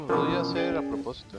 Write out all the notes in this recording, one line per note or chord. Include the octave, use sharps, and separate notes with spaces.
B2 E3 F3 C#4 A#4 D6
G#4 D5 G5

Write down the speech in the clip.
podía ser a propósito.